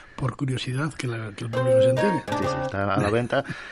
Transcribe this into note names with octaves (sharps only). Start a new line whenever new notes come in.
C4 C5
D#4 A#4 C#5
G#2 D4
C#3 C4 D4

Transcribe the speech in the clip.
por curiosidad, que, la- que el público se entere. Sí, sí, está a la venta